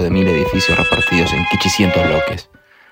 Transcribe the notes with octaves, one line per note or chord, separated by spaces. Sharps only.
B4
E6 G#6
G#5 C6
C#5 F5